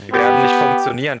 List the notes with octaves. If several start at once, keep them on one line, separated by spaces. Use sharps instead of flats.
B3 G4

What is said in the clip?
So? Die werden nicht funktionieren.